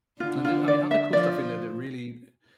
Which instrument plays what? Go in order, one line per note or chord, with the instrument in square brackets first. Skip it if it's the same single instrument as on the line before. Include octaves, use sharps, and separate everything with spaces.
[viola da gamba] D3 [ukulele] F4
[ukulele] F4
D5
E5
[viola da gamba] F3 [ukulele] D5